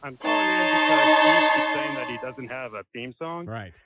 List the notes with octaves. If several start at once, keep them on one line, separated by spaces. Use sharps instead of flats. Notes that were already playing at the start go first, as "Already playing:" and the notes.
D#4 C#5 A5 C6